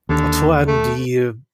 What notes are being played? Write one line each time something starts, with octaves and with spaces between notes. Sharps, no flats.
D#2 D3
A3